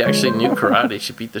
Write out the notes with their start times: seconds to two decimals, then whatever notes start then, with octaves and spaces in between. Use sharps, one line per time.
0.05 D3 F3 G#3 C#5
0.26 C5
0.44 B4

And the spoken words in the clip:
actually knew karate. she beat the